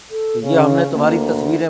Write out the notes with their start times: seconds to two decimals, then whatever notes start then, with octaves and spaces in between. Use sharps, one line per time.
0.11 A4
0.42 C#3 C#4
0.94 D2 A#3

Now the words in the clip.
تو یہ ہم نے تمہاری تصویریں